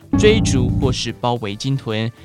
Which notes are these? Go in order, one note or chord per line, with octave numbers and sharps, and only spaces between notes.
E1 A1 G2 C#4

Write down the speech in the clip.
追逐或是包围鲸豚，